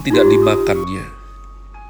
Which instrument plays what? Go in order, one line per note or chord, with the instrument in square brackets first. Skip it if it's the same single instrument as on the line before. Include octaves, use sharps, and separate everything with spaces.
[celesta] D#4 F4 G4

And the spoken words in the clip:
tidak dimakannya.